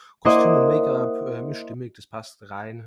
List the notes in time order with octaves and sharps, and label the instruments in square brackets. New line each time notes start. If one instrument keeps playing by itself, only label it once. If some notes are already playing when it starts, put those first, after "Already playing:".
[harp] A#3 E4 C5 D5 D#5 F#5